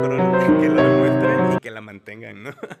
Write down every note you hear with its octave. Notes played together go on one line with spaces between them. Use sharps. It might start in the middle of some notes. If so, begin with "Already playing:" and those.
Already playing: C3 B4
F#3
C5
D#3
C3 C#5
C3
C5
F#3